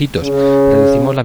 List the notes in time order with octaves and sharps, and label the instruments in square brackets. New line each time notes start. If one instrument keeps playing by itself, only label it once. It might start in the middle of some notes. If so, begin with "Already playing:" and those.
[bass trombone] C#3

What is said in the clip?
hitos, reducimos las